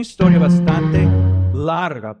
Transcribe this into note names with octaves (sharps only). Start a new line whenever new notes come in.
F3
D#3
F#2